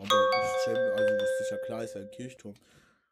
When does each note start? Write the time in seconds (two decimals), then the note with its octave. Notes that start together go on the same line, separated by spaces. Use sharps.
0.10 C5 C#6 D#6
0.32 F#5
0.54 C5
0.75 C5
0.98 C5
1.19 C5